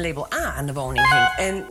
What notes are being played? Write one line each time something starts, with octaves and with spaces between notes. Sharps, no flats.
G#5
C6
F#5